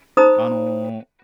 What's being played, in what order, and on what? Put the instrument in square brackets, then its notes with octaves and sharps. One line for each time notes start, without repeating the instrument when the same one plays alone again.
[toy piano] D#4 C5 A#5 B5 D#6